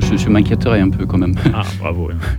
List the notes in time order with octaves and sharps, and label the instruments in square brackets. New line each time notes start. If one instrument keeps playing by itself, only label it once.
[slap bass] F1 A#1 [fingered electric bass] G2 F#3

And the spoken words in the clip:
Je, je m'inquiéterais un peu quand même. Ah, bravo.